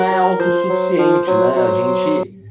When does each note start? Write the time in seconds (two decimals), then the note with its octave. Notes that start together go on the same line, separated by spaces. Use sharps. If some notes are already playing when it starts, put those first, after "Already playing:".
Already playing: A#4
0.11 F#3
0.40 F3 C5
0.69 F#3
0.98 F3
1.28 F#3
1.56 F#3